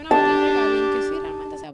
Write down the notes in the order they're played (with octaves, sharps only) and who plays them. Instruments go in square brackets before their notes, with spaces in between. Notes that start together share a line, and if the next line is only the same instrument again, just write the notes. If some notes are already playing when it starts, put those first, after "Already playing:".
[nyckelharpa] D4 G4 [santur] A5